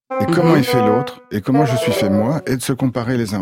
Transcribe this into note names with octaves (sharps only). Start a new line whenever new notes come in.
C4
B3
B3
A#3
A3
E3
G3
F#3
F#3